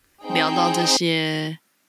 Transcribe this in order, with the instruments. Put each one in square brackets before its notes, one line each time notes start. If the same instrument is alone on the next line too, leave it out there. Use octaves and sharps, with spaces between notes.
[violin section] C4 D#4 G#4 G5